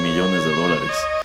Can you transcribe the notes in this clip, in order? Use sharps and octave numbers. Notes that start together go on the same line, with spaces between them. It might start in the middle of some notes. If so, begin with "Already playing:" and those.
Already playing: C#5
D#5